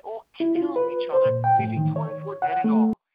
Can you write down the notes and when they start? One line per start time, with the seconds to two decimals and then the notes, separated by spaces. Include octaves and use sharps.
0.40 E4
0.55 F4
0.76 B4
1.13 C5
1.26 A#2
1.44 G5
1.59 A2
1.77 D#3
1.96 C#5
2.42 F#5
2.64 A3